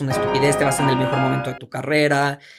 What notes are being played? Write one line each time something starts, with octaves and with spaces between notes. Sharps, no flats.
G#1 G2 F3 G#3 D#5 G5
G5 A#5
D#5 G5
F5 G#5
C2 A#2 G3 G5 A#5
F5 G#5